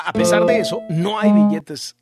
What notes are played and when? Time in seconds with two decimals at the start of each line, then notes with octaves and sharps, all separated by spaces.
0.15 F3 A3
0.48 E5
1.23 G#3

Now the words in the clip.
a pesar de eso, no hay billetes